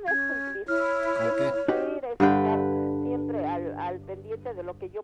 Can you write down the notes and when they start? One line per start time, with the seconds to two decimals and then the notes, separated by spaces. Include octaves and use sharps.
0.08 C#4 G#6
0.68 E4 C#5 F6
1.68 D#4 F#4 G4
2.20 G2 D3 B4 G5